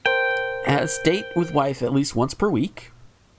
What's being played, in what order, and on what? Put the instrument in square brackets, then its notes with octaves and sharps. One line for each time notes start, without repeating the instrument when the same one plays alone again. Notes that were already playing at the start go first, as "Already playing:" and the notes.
[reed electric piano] A#4 C5 [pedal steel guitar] G5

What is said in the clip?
Has date with wife at least once per week.